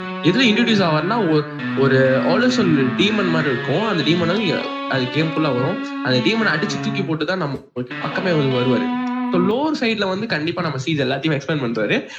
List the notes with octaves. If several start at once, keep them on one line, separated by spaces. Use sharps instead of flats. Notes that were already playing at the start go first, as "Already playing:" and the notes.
Already playing: F#3
D3
B2
B2
B2
A2
B2
C#3
G#3
A3
B3
C#4
D4
C#4
A3
D3
C#3
D3
C#4
B3
A3
B3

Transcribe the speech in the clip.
எதுல இன்ட்ரடியூஸ் ஆவார்னா ஒரு ஒரு ஆலோசல் டீமன் மாதிரி இருக்கும். அந்த டீமன் வந்து அது கேம் ஃபுல்லா வரும். அந்த டீமனை அடிச்சு தூக்கி போட்டு தான் நம்ம பக்கமே வந்து வருவாரு. ஸோ லோவர் சைட்ல வந்து கண்டிப்பா நம்ம சீஸ் எல்லாத்தையும் எக்ஸ்பிளைன் பண்ணுவாரு